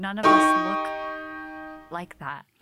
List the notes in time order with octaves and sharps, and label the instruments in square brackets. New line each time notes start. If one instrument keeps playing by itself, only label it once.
[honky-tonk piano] D#4 G4 C#6